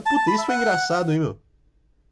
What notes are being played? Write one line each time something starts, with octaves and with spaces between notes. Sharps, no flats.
A5
A5
B5
E5
F#5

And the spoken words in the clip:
Puta, isso foi engraçado, hein, meu?